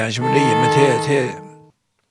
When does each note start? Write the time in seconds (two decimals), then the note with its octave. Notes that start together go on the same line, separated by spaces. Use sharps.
0.18 D#3 A4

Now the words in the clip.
29, men det det